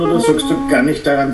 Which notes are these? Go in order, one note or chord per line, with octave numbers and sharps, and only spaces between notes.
G#4
A#3
A#4
D#4
C#4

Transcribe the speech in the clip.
oder sagst du gar nicht daran